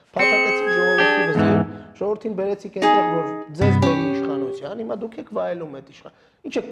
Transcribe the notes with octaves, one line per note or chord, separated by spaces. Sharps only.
C4 G#4 C#7
G#6
D4 G4
E2 G#2 E3
D#4 G#4
G2 C3 B3
C#4 G4 C#5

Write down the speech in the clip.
փաթաթեցիք ժողովրդի վզին, ժողովրդին բերեցիք այնտեղ, որ ձեզ բերի իշխանության, հիմա դուք եք վայելում այդ իշխան։ Ինչ եք